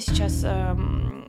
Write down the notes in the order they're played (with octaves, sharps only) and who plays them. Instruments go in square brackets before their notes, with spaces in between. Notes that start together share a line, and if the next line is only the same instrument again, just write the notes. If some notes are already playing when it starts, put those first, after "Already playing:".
[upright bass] D#1 A#1